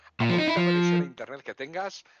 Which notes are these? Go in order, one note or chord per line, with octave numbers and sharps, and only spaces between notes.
A#2
F3
D#4
E4
F3